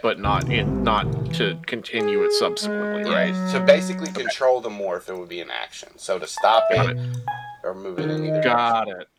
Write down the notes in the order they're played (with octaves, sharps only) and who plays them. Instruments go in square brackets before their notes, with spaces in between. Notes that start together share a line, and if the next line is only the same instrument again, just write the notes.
[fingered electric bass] D#2 C3 D#3
A1 G2 D3 B3
A1 G3 C4
G#1 A2 C3 D#3
E3
[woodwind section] G#4
G#3
F#3
[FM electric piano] A5
E5
B2
G#5
[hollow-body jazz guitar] D#3
[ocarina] D#5